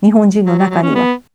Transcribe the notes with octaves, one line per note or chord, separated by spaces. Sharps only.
F#3
F#3
F#3
C#4
B3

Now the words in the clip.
日本人の中には。